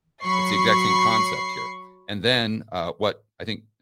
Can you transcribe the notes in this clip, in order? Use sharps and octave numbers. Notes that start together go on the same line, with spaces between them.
F#3 B5 C#6 C7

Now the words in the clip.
It's the exact same concept here. And then uh, what I think,